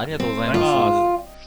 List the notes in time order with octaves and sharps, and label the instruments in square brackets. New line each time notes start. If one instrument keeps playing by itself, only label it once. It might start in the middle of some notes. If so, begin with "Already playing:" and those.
[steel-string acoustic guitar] C4
F4